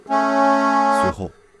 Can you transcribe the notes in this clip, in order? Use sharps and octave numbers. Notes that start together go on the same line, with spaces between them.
A3 C#4